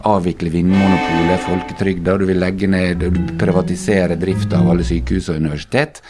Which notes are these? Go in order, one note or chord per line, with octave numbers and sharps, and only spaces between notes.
C4 D4 D#4 F#4 A4
E2
E3
F#3
G#2
F3
B1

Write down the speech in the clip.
Avvikle Vinmonopolet, folketrygda. Du vil legge ned, privatisere drifta av alle sykehus og universitet.